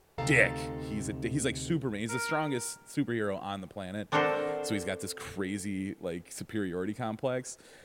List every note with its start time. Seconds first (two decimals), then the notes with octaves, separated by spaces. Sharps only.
0.18 D2 C3 D#4 A4 F5 A#5
2.09 A#4
4.12 C4 D4 F#4 A4 A#4 C5